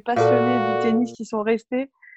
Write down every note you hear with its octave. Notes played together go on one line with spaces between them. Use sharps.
A#2 F#4 A4 D5 F5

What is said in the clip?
passionnés du tennis qui sont restés